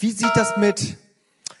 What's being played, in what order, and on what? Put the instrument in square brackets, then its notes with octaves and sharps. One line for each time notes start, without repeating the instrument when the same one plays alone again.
[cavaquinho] A#4 E5